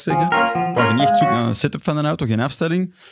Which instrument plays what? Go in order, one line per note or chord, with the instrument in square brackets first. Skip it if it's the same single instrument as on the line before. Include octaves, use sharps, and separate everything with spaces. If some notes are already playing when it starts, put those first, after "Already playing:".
[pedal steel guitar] F3 [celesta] G#5
[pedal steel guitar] A#3 C#4 F4 A#4 [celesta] G5
[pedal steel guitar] F3 [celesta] F#5
[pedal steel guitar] A#3 C#4 F4 A#4
[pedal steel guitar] G#3 [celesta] F5
[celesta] F5
[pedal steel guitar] C#4 F#4